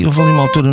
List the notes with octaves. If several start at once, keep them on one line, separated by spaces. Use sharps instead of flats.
C5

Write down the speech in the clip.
e houve ali uma altura